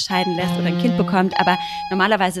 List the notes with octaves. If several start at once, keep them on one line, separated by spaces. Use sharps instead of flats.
G#5
F3
G#5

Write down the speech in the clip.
scheiden lässt oder ein Kind bekommt. Aber normalerweise